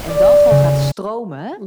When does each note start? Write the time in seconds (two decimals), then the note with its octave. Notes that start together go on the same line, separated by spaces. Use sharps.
0.09 D5
0.51 C#3